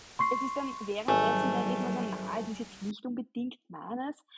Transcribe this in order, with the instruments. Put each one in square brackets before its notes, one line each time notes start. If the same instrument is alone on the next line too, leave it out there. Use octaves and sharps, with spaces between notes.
[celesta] C6 C#6 C7
[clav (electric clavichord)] G#1 [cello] F#3 G3 [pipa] A3 [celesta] G#5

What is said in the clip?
Es ist dann währenddessen, denke ich mir so, na, es ist jetzt nicht unbedingt meines,